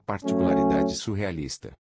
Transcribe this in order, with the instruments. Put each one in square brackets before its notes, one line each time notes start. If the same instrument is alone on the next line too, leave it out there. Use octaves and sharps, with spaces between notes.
[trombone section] F#3 A3 C#4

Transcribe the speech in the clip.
particularidade surrealista.